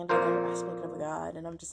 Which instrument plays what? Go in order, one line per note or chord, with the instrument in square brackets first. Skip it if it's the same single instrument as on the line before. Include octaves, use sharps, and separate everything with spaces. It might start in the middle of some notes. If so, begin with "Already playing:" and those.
[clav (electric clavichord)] F2 A#2 A#3 A#4 C5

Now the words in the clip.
another aspect of a God, and I'm just